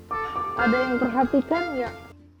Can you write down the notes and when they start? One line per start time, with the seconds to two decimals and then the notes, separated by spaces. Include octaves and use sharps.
0.11 A4 D6
0.36 D6
0.58 C5 F6
1.54 F5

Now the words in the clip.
Ada yang perhatikan nggak?